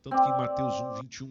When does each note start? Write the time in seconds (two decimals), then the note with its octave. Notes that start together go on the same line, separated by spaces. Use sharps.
0.11 C4 D5